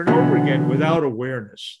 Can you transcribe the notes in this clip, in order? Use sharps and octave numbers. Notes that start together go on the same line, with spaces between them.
B2 D3 E3 F#3 B3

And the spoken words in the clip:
and over again without awareness.